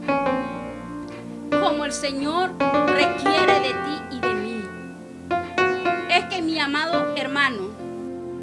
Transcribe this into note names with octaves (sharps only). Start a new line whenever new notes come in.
C#4
C4
D4
C#4
D4
F#4
F4
G4
F#4
G4
F#4
F4
F#4
F4
D4